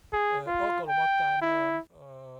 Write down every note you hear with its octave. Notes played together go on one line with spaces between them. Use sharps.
G#4
F4
G5
E4